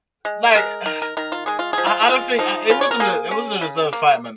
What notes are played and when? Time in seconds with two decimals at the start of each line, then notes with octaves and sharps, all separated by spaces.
0.25 G#3
0.55 G#3 A#4
0.86 D#3 A#4
1.02 A#4
1.17 D#3 A#4
1.32 F4
1.46 G#3 G#4
1.59 F4
1.73 F3 G#4
1.87 F4
2.03 G#4
2.08 G#3 F4
2.39 F3 D#4
2.70 C#3 F4
2.81 C#5
2.91 A#4
3.00 A#3 G#4
3.31 C#4
3.61 C#3
3.93 A#3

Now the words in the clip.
like I, I don't think it wasn't a it wasn't a deserved fight, man.